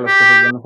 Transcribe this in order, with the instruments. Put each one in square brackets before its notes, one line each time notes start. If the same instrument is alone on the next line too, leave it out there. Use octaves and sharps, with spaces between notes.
[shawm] G4